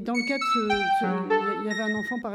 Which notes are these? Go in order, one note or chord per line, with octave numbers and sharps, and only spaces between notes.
C#7
E6
G5
F#3
A4
A#6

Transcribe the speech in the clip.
dans, le cas de il y avait un enfant par